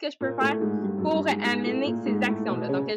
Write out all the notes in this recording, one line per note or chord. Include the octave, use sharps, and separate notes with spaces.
A#2 A#3
A2 A3
G#2 G#3
G2 G3
F#2 F#3
G2 G3
G#2 G#3
G#2 G#3
A2 A3
A#2 A#3
G#2 G#3
A2 A3
B2 B3
C#3 C#4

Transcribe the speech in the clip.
que je peux faire pour amener ces actions-là? Donc, je